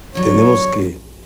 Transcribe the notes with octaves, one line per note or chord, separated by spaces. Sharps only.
D3 F#3 C#5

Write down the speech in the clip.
Tenemos que